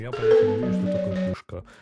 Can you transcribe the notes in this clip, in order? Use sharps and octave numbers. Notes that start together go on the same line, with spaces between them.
G#4
A4
B3 B4
B3
F#3
D4
D5
F#3 C#5
F#3 C#5